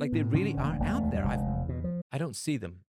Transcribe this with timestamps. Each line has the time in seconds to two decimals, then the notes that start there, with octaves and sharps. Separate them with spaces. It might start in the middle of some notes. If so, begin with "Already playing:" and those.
Already playing: B3
0.12 A2
0.34 D3 C#4
0.56 E1
0.65 A#3
0.73 A3
0.79 E1 A#3
0.95 A3
1.02 D2
1.14 G3
1.24 F1 G#3
1.47 E2
1.69 B2
1.84 F3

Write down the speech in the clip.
Like they really are out there. I've, I don't see them.